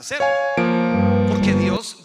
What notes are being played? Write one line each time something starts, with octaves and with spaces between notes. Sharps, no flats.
C#5 F5 G#5
F3 A#3 D7
G2
G1